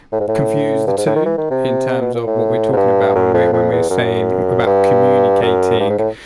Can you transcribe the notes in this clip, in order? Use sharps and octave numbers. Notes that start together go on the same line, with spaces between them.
A2
G#2
A2
G2
G#2
A2
D#3
E3
D#3
C3
B2
A#2
A2
G#2
G2
F#2
F2
F2
E2
F#2
G2
F#2
G2
G#2
A2